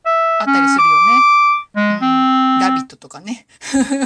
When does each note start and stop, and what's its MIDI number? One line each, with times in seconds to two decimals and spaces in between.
0.06 0.41 76
0.47 0.76 61
0.78 1.56 86
1.76 1.94 56
2.02 2.78 60